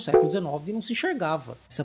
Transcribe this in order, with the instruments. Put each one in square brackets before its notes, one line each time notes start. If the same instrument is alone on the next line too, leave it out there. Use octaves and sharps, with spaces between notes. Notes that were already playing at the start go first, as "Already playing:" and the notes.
[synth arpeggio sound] F#4 A4 B4 F5 G5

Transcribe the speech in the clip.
século XIX não se enxergava essa